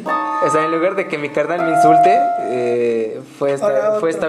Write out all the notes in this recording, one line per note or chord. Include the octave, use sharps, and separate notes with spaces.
D#4 C#5 A5 D#6
E5 F5